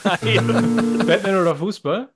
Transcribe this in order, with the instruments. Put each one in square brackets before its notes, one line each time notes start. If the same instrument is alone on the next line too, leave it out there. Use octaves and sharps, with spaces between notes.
[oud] A#2 D3 A#3